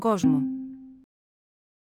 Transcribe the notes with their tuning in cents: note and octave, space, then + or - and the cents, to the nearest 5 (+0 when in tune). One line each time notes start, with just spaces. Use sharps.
C4 +5